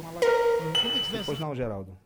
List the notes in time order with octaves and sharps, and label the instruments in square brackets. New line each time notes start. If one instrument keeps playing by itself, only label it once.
[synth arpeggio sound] A#4
[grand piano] F#7